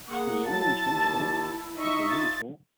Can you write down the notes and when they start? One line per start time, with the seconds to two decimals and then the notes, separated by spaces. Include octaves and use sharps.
0.10 A#3 G#4 F#5
0.48 F#3 E4 A5 A6
0.87 D#2
1.77 D#4 D#5 E5 C#6
2.11 F4 A6